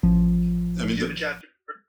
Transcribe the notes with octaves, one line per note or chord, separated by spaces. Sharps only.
A1 F3